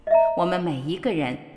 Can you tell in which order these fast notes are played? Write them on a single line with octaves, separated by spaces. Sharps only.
D#5 E5 A#5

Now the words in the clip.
我们每一个人